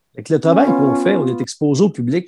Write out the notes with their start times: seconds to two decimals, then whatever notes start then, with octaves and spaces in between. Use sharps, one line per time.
0.44 C#4
0.66 B3 F4 C#6